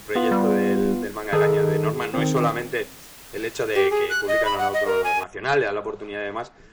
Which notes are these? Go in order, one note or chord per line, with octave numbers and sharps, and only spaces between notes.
B3 F4
G3
D#3 D#4 G#4 A4
D#3 C4
G4
G#4
F#6
D#5
B5
F#5
D#5
A#4
G#5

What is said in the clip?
proyecto del, del manga del año de Norman no es solamente el hecho de que publican a un autor nacional, le da la oportunidad de más.